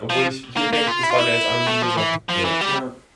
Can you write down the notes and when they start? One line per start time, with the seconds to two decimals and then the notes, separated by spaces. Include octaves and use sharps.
0.10 F3
0.57 A#3
0.73 A#3
0.88 F4
1.03 E4
1.11 F4
1.18 E4
1.67 A3
1.82 F3
1.97 E3
2.29 F3
2.44 E3
2.61 G3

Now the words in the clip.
Obwohl ich hier denke, das waren ja jetzt anonyme Sachen. Ja. Ja.